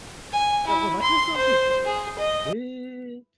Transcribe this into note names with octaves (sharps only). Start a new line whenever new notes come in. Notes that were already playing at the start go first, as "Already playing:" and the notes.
G#5
E4
C6
C5
G#4
D#5